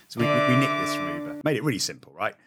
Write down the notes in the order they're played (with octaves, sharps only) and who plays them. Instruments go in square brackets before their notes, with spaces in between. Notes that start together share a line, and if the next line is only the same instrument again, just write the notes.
[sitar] D3 [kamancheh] E5 D6